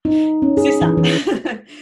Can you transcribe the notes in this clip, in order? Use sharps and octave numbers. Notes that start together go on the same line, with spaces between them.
D#4
C#4
G#4
E3
E3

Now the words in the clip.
C'est ça. je